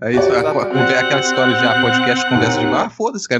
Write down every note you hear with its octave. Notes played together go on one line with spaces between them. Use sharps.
F#4 G4 D5
C4 F#5
D#2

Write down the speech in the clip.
Aí, a- a, conver- aquela história de ah, podcast conversa de bar, foda-se, cara.